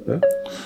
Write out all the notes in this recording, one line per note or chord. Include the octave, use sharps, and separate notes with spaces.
C#5